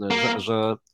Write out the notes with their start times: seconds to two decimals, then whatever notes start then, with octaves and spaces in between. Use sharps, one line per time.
0.11 A#3